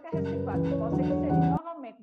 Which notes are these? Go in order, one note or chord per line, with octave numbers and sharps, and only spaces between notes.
F#2 C#3 G3 A#4
B4
C#2 C#3 E3 B4
C#5
E2 D3 F#3
C#5
E2 C#3 E3 G3 F#5